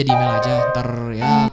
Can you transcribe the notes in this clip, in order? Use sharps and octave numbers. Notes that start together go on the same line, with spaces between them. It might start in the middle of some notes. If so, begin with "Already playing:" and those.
Already playing: D3
D#5 G5
C5 D#5
D5 F#5
C5 D#5
A2 A3 F#5 A5